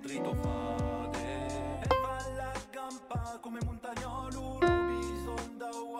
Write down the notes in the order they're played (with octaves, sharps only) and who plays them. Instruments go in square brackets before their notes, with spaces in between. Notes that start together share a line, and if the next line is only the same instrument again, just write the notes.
[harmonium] E3 F#3 D4 [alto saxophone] B3
[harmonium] D4
[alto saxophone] E5
[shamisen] C5
[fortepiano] F4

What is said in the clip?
dritto fade E fa la campa come montagnolo Lo bisonda